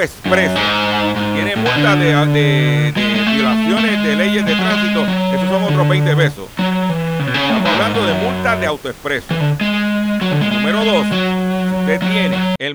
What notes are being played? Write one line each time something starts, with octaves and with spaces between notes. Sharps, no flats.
F#2
G#2
G#2
A2
B2
D3
G#3
G#3
A3
A3
G#3
G#3
F#3
G#3
F#3
D3
F#3
E3
C#3
B2
C#3
A2
F#2
G#2
A2
G#2
G#2
F#2
E3
D3
G#3
F#3
D3
G#3
G#3
G#3
F#3
F#3
F#3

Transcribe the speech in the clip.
expreso. Si tiene multa de, violaciones de leyes de tránsito, esos son otros 20 pesos. Estamos hablando de multa de autoexpreso. Y número dos, si usted tiene el